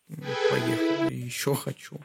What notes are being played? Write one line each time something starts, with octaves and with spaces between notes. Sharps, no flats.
G#4 A4 B4 G5 G#5
E4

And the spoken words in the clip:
поехал. И еще хочу.